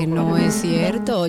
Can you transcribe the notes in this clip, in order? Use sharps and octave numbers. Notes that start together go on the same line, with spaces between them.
G#3
G3
G#3
A3
A3
G#3